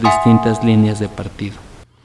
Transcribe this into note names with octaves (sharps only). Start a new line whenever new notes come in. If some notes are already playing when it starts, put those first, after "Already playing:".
E5 F#5 G#5 C6 D#6